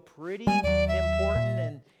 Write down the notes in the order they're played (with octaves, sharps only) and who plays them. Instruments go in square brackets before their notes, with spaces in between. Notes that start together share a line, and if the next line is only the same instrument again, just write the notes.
[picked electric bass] G3 G#3 [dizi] G#5
[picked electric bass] D#2 F#3 [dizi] D5
[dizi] E5
[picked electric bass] A#2